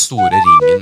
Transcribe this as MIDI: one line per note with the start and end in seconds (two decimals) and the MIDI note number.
0.18 0.30 78
0.32 0.45 81
0.46 0.60 86
0.61 0.75 71